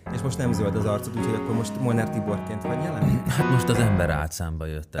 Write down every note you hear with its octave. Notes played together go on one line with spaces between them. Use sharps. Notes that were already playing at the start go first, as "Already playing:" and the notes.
F1
F2 C#3
B2
F#3 C#4 G#4
G#2
D#3 F#3
F#2
D#3 F#3
F#2
F3 B3 F#4 B4
G#1